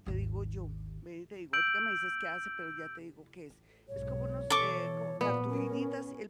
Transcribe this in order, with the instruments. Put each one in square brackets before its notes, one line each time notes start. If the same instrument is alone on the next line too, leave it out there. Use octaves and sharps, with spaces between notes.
[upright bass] G#1 D#2
[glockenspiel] E6 G6 D7 F#7
[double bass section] B1 G#2 [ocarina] C#5
[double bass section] B2 E3 [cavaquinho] A4 C#6 D6
[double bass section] A#2 F3 [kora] B3 [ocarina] D5
[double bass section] C#4 [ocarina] A#4